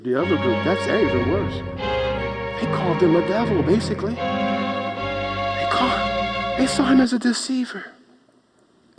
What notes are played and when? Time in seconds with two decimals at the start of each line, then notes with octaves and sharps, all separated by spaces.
0.20 G2 F3 G#3 C#4 A#4 C#5
1.00 G1 F2 C3 G3
1.79 C2 A#2 G3 A#3 C#4 G#4 C5
2.19 A#4 C#5
2.58 G#1 G2 D#3 G#3 C4
3.37 F2 C3 D#3 G3
4.17 G#2 G3 C4 C#5 F5
4.95 G1 G2 G3 C#4 C#5 F5
5.75 A#1 G#2 G3
6.54 C#2 C#3 G3 C#4